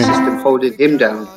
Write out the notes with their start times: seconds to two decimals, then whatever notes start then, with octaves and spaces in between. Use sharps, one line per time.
0.03 C4
0.08 E4
0.14 C4